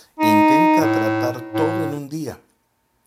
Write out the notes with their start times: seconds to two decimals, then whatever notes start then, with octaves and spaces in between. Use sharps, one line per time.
0.19 D#4
0.80 A2
1.52 A2